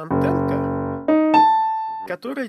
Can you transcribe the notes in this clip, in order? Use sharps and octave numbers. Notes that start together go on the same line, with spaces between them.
F#1
D#4
A5